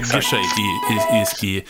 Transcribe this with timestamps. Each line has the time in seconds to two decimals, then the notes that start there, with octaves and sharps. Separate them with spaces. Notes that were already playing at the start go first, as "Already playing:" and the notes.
0.24 B3 A5 B5
0.82 B3 G#4
0.97 E5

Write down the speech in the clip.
Exakt. sig i, i, i, i...